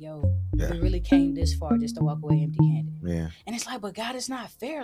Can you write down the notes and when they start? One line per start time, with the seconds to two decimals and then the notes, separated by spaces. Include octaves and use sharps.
0.23 F#2
0.53 G#1
0.83 G#1
1.12 C#4
1.42 D#2
1.71 A#3
2.01 D#3
2.30 D#3
2.59 D#3